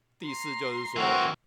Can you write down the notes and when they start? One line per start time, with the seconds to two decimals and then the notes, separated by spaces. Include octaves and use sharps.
0.24 A#5 C6
0.96 E3 C4 F#4 A#4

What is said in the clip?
第四就是说，